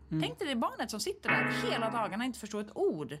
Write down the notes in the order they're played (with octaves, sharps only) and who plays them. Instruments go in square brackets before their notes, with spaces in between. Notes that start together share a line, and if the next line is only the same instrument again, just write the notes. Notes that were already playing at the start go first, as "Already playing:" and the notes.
[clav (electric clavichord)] C#3 A3 B3 C4 D#4 A4